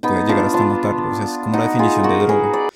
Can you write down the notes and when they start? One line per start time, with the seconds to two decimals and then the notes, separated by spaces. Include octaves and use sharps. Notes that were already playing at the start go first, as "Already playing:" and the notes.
0.03 B3 D#4
0.29 D4 F4
0.53 D4 F4
1.54 D#4 F#4
1.79 F4 G#4
2.03 F#4 A#4
2.20 A#4
2.29 G#4 B4
2.53 D5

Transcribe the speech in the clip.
puede llegar hasta matarlo. O sea, es como la definición de droga.